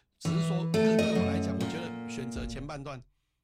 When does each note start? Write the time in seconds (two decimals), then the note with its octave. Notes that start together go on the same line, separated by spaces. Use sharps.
0.25 E3
0.74 A3
0.99 D#5
1.15 F#2
1.61 A#2